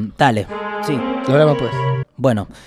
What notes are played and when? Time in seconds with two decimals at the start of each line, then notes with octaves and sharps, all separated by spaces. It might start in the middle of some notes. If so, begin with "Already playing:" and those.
0.49 G#3 G#4 A4
0.92 A#3 C4 C#4
1.43 A#4 C#5 B5
1.72 C3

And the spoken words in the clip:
dale, sí. Lo hablamos después. Bueno,